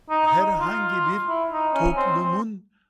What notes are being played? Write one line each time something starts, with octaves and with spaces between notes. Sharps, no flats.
D#4
D#4
F4
E4
D#4
C#4
C4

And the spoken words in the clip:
herhangi bir toplumun